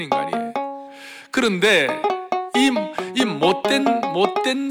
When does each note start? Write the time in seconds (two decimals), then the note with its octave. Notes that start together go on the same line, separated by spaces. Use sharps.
0.12 C#4
0.33 A#3
0.56 C#4
1.89 D#4
2.04 G#4
2.10 F#4
2.32 F#4
2.54 G#4
2.76 D#4
2.98 F#3
3.20 G#3
3.43 C#4
3.65 G#3
3.86 A#3
4.03 C#4
4.24 F#4
4.36 G#4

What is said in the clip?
인간이에요. 그런데 이, 이 못된, 못된